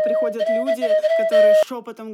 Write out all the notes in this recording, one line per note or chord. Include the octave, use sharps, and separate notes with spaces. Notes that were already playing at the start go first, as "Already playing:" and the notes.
Already playing: D#5
D#5
E5
E5
E5
D#5
D#5
E5
D#5